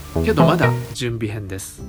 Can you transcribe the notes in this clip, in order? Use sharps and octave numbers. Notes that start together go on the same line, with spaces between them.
E2
C3 E3 G#3
B2 A#4